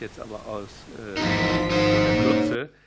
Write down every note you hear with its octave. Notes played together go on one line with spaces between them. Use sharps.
G#1 E2 F3 D#4 B6
D#4 C5
A#2 C#3